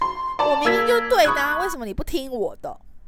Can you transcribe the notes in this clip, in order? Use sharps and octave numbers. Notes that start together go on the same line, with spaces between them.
C6
D5 A5
A#3 E6 G#6 B6
B5 C#6 D#6 F#6 G#6